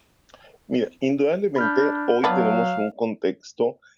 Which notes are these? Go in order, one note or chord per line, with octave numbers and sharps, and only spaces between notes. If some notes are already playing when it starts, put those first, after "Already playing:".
D4 B5 F6 G6
F#3 B3 D4 F5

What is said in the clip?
Mira, indudablemente hoy tenemos un contexto